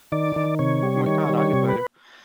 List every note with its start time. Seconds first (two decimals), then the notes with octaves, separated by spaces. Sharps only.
0.12 D#3 D5
0.36 D#3
0.59 C3 C#5
0.83 G3
1.06 D#3 C#5
1.29 G3
1.37 C#5
1.54 C3
1.69 B4